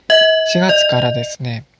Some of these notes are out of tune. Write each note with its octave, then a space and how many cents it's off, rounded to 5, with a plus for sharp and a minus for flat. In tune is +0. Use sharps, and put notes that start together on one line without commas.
D#5 +45
D#5 -45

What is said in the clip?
4月からですね